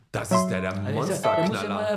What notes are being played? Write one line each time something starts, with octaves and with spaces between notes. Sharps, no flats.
F#3 E5 C6
A4 E5